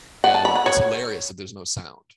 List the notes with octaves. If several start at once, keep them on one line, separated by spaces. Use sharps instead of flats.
F#5
A5
B5
F#5
C#5